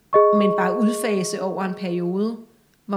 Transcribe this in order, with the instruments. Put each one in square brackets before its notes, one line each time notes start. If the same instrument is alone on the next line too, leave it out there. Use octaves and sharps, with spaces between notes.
[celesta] G#4 D#5 C#6